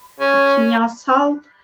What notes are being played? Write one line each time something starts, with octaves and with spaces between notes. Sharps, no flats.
C#4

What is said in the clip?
kimyasal